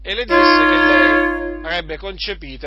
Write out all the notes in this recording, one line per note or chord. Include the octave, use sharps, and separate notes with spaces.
D#4 F4 C#5